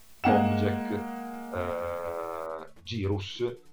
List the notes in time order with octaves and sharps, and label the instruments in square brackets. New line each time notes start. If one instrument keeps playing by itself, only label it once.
[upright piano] G#3 A#3 F#5 E7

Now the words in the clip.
Bombjack, eh, Girus,